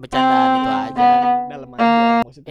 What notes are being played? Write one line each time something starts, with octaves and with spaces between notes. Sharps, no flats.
C4
B3
A#3